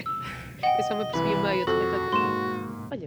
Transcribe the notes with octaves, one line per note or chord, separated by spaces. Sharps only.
E6
D#5 F#5 G5
C2 E3 B4
F2 F#4 A4
G#2 A#3 C6 E7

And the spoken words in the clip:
É. Eu só me apercebi a meio, de repente olho para ti. Olha,